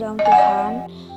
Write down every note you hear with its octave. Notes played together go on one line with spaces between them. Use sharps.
D#5
G#5
F#5
D5